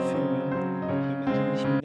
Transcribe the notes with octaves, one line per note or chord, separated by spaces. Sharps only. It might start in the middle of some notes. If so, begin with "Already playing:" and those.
Already playing: C#3 F#3 C4 C#5 D#5
C#3 C#5
F#3 C4 C5
D#5
C#3 C#5
G#3 C4
C#3